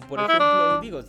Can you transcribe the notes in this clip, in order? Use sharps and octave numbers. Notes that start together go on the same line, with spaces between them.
G#3
E4
D4